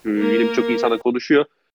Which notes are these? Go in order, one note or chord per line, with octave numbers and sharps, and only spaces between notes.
A#3 A#4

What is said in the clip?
E, Yine birçok insana konuşuyor.